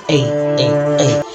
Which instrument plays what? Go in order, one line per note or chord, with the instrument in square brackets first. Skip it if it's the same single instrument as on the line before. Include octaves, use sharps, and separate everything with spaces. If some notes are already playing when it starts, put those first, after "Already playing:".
[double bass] D3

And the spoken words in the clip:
Hey, hey, hey,